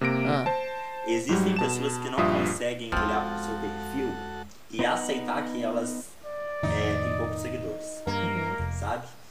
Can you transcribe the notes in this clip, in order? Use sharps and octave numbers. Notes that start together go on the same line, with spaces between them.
C3 A#3 A#6 D7
C5 A5
G#2 F#3 G3
B2 A5 E7
A#1 G2 F4 E5 D#6
E2 F3 G#3 C4 F4 F#4 A4
B3 D#4 F4 C5 D#5 F#5
D5
F2 A2 D#3 D#4
G2 A#3 A#4
F1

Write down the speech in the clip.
Ah. Existem pessoas que não conseguem olhar pro seu perfil e aceitar que elas é, têm poucos seguidores, Uhum. sabe?